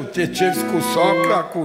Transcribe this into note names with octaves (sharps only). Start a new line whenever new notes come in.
B1
D3 F#5
A2 B3 E4
B5
E3 C5
C#6